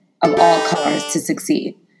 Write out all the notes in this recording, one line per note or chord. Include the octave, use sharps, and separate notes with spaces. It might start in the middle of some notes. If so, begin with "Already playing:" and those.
A4
D#4 G4
D4